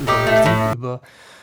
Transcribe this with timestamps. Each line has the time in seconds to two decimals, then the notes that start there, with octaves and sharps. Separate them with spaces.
0.07 A2 D#4 G4
0.27 A3
0.46 A2